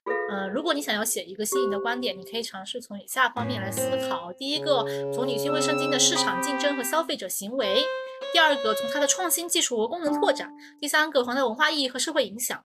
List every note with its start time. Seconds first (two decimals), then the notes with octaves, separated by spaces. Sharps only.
0.06 F4 G#4 A4 B4 E5 F5
1.52 G4 C5
3.37 F#2 A2
3.77 C4
4.55 C#3
5.48 C4 E6
6.15 G4 G5 B5 D#6
7.61 C5
8.21 C#5
10.07 D4